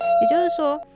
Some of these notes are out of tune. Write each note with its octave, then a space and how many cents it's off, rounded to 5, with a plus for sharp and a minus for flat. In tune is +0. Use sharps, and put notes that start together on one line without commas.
F5 -40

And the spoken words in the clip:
也就是说。